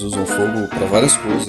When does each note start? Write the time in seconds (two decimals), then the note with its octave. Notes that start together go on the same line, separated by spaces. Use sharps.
0.13 C4 A4
0.28 G#3 B3 D#4 F5 F#6
0.71 D2 A2 A#3 F#4
0.93 B1 A#3 F4 E5 D#6 C#7
1.28 D#3 G3 A#3 C#4 D4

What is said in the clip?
usam fogo para várias coisas.